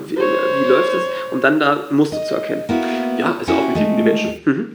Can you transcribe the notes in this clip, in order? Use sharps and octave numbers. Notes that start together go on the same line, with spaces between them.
C5 C#5
D#5
A#3 B3 E4 F#4
C#4 E4 F#4 G4
G#3 A3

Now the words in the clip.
wie, wie läuft es, um dann da Muster zu erkennen. Ja, also auch wie ticken die Menschen. Mhm.